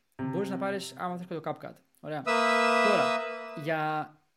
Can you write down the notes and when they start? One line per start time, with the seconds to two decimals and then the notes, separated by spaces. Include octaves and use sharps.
0.19 C3
2.27 A#3 B4 E5 D#6 E6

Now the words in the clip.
μπορείς να πάρεις άμα θες και το CapCut. Ωραία. Τώρα, για,